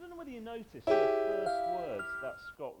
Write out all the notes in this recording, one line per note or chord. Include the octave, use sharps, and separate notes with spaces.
E4 G4 G#4 C#5
F5
F6